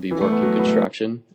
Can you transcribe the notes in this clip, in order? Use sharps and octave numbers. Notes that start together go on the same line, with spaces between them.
E3
A3
B3
F#3
B3
A3